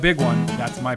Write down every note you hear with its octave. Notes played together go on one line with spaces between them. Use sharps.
E3 G#3 B3
D2 A3 A4
G#3 G#4
F#3